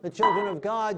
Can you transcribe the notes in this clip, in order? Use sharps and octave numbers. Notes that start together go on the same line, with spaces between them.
B5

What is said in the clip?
the children of God.